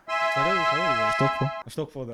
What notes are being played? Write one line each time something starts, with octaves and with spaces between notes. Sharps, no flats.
E5 G#5 C6 E6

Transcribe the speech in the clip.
Това ли, е- това ли отговаряш? Що какво? Що какво да?